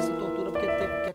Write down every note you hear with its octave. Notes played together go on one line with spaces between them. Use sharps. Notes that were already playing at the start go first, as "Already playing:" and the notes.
Already playing: E3 A#3 F4 E5
D5
E5
D5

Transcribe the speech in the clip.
se tortura porque te- quer